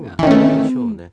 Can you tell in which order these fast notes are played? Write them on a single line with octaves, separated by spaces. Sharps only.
E3 D#3 C#4 A3